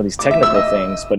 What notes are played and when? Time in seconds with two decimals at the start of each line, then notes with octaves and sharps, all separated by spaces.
0.19 D6
0.31 E5
0.43 E6
0.54 D#5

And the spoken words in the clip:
of these technical things, but